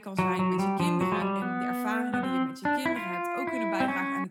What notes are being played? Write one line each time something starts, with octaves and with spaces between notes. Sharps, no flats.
F#3
F#3
G3
F3
F#3
G#3
G3
B3
B3
C4
D4
E4
F4
E4
C4
C#4